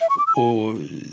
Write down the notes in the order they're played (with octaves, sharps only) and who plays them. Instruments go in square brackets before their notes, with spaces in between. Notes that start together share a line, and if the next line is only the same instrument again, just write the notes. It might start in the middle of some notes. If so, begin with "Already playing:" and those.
[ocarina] E5
C#6
D6
E6
G#5